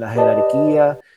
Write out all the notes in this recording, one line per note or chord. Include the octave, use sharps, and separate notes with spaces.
G4 B4 D5 D#5 A5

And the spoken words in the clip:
la jerarquía,